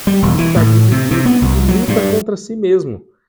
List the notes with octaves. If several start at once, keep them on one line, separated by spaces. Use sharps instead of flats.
G3
E1
E3
A2
C3
C3
B3
C2
F#3
G2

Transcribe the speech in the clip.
está dividido e luta contra si mesmo.